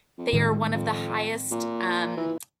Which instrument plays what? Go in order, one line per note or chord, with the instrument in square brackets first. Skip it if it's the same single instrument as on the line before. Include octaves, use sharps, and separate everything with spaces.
[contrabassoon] F2
[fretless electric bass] A2 D#3 G#3
[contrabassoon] F2
A#2
E3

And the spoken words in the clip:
they are one of the highest um,